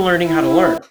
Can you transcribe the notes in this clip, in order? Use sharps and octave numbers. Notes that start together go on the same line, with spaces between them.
E4